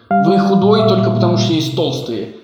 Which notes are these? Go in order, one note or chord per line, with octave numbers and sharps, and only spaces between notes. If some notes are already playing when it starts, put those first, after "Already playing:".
G3 F5
G3
G3
A#2
A#2 E5
A#2
A#2
G3
C3
C3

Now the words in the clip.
Вы худой только потому, что есть толстые.